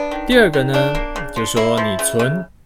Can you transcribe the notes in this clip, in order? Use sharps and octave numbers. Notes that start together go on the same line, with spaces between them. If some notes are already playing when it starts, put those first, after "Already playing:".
Already playing: B3 D4
D#3
D#3
D#3
C#3 D4
A#3
C#3
F3
A#3 E4
F3
C#3
C#3